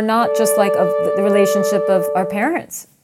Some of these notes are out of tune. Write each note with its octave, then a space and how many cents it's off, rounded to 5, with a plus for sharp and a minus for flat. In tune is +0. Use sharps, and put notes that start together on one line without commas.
A4 +0 D5 -5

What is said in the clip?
not just like of the the relationship of our parents,